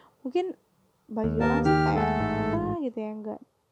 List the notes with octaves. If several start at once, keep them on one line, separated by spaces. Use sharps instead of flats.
D#2
A#3 B3 G4 A#4 A5
D#3 G4 F6
G#3 A3 A4 F#5 G#5
A1 G#2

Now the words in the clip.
mungkin bagi orang sih kayak apa gitu ya nggak